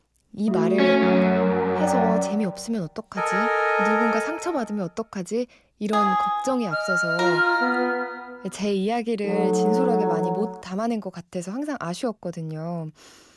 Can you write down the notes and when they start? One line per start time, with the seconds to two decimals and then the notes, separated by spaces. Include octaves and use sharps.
0.48 A3 F#4
0.80 C#4
1.02 F#2
1.36 A#4
1.81 D5 G5 A#5
3.17 A4 A#4 D#5 G#5
5.93 G#4
6.71 D#5 F6
7.19 F4 A#4
7.60 B3
9.24 F#3 A3 D#4 A4